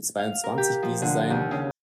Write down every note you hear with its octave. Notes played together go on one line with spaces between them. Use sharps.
F5
A#4
G4
F3
D3
D#2
C#3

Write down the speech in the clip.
22 gewesen sein.